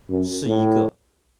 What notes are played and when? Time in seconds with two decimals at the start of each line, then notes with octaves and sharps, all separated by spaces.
0.10 F#2
0.45 A2